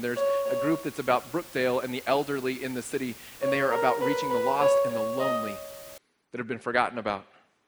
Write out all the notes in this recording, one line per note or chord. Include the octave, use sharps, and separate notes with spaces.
C#5
C#5
C#5
A#4
B4
B4
C#5
C#5
D#5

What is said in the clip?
There's a group that's about Brookdale and the elderly in the city, and they are about reaching the lost and the lonely that have been forgotten about.